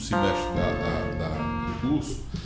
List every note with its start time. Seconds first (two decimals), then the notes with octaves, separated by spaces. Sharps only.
0.13 F3 D4 A#5
0.55 F1 D#2 A4 C#5
1.35 A#3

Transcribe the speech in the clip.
semestre da, da, da- do curso,